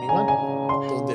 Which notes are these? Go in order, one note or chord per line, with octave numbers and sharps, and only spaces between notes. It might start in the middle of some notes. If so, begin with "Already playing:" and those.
Already playing: A#5
C#3 G#5
G#5
C#3
C6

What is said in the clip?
mi mano, donde